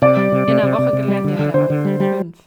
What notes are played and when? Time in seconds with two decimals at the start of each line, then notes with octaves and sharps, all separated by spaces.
0.02 C3 D5
0.17 G3
0.32 C3
0.48 C3
0.63 C3
0.78 C3
0.93 C3
1.08 G3
1.24 D3
1.39 D3
1.54 D3 C5
1.70 D3
1.85 G3
2.00 G3